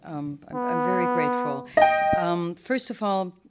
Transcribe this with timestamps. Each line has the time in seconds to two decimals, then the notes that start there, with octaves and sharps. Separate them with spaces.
0.55 B3
1.77 D#5 G5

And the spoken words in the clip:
Um, I'm, I'm, very grateful. Um, first of all,